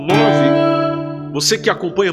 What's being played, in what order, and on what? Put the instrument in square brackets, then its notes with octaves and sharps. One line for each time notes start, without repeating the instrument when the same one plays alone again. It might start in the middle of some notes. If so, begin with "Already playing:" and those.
[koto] D3 G5 [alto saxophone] E4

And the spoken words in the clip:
9, você que acompanha